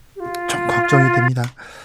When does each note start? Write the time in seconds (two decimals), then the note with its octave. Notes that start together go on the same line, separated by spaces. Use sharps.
0.15 G4
0.20 F4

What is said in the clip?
좀 걱정이 됩니다.